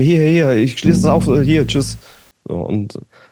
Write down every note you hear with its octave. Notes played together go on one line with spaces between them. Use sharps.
A1 F#3 A#3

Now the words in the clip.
Hier, hier, ich schließe es auf. Hier, tschüss. So, und,